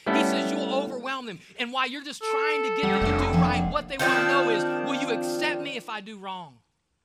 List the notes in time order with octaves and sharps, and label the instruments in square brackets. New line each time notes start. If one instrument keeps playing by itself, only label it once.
[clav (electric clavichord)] G3 A3 B3 C#4 E4 A4
[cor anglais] A4
[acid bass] G3 [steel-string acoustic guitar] F#5
[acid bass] F1 [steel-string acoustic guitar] A3 C#4 D4
[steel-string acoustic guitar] F3 A#3 D4
[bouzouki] D#3 F3 C4 D4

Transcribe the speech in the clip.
He says you'll overwhelm them. And while you're just trying to get them to do right, what they want to know is, Will you accept me if I do wrong?